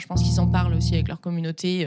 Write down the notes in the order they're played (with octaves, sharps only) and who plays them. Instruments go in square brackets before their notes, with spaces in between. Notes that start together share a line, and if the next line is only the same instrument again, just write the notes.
[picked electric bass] D#2 A#2 F3